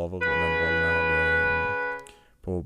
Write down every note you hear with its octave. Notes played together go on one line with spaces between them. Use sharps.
C#3 B4